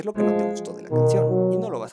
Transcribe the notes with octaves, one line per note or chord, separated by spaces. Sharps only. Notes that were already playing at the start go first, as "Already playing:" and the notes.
F3 G#3
B2 D#3
F#3